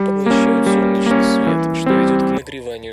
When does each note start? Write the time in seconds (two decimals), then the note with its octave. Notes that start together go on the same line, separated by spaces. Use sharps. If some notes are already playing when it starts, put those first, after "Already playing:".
Already playing: G3
0.26 A#3 C#4
0.66 G3
1.06 A#3 C#4
1.47 E3
1.86 G3 C4